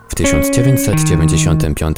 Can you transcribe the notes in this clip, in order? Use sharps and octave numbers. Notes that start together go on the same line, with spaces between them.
C#4
D#3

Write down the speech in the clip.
W 1995